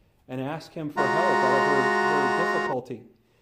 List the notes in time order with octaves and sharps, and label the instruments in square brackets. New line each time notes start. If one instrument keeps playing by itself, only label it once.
[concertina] G#3 F4 F#4 A#5